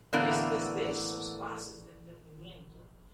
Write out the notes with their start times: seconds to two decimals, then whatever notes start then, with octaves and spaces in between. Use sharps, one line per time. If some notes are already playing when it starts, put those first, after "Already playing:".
0.13 A2 D3 E3 A#3 B3 D5